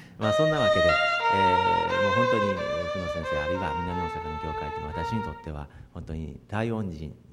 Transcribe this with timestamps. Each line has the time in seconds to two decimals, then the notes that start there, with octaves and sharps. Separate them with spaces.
0.22 D#5
0.56 D#5
0.89 F5
1.22 A#4
1.90 C5
2.57 D5
3.24 C5
3.57 A#4
3.90 A4
4.24 A4
4.92 A#4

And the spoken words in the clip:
まあそんなわけでえー、もう本当に福野先生あるいは南大阪の教会というのは私にとっては本当に大恩人